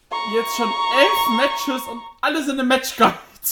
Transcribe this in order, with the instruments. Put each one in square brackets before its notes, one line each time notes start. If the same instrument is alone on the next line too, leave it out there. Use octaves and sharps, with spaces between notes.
[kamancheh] A#5 C#6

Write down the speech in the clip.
jetzt schon elf Matches und alle sind im Matchguide.